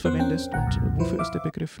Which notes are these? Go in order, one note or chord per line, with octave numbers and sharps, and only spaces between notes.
E2 F3 B3 C5 C6 F#6
C4 C#4 A#4 G5
A1 A#2 F#5 A#5
C#2 F#2 B2
F3 E4 B4 C5
E5 F5 D6